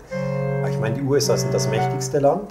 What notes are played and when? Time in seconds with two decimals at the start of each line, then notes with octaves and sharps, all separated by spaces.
0.11 C#3 F#3 C5
1.21 C3 F#3
1.77 F#5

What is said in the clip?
ich meine, die USA sind das mächtigste Land.